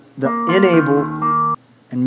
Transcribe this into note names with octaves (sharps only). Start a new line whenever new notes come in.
A#3
F4
D#3
D#2
A#3